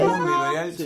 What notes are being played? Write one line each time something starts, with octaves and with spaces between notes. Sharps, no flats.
G4
A#4
G#5
B4
F4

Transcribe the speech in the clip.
ese mundo editorial, Sí.